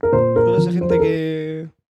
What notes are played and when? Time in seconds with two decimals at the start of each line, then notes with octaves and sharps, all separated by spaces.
0.03 A#4
0.12 A#2 C5
0.36 A#4
0.57 F3
0.81 C5
0.90 A#4
1.00 A4